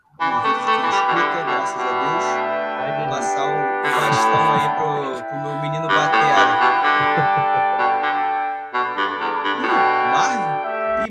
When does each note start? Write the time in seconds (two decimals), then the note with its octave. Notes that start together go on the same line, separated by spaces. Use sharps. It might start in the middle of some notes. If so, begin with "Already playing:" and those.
0.20 E3 D4 B4 D5 G5
0.44 A3
0.67 A3
0.83 E3
0.92 G3
1.08 B2
1.15 D3 G3 E4 G4 D5 G5
1.47 B2
1.78 B2
2.10 A3 D4 B4 E5 G5
3.05 B3 D4 G4
3.84 D3
3.92 B2
3.99 A2 B3 D4 A4 E5 G5
4.94 E4 B4 E5 G5
5.89 G2 G3 B3 E4 B4 G5
6.12 A2
6.36 G2
6.60 B2
6.83 D3 G3 D4 A4 D5 G5
7.78 B2 D4 A4 G5
8.02 D3
8.74 B2 D4 A4 D5
8.97 G2
9.21 E2
9.44 G2
9.63 A2
9.68 B2 D4 A4 D5 G5
10.64 A3 G4 E5